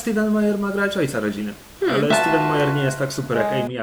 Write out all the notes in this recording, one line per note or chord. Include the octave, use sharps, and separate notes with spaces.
F4 F#4 B4 E5 A5
G#3